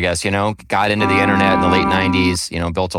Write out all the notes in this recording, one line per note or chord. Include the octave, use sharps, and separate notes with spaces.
F1 G3
C3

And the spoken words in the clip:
guess, you know, got into the internet in the late 90s, you know, built a